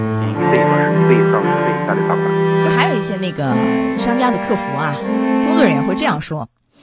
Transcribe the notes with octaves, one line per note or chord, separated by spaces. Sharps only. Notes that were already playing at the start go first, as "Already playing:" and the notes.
Already playing: A2
D3 F3
E3 G3
D3 F3
E3 G3
A3 C4
G3 A#3
A3 C4